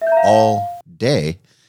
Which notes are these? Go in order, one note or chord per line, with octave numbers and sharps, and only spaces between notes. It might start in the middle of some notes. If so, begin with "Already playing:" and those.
E5
G6
A#5
F5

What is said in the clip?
all day,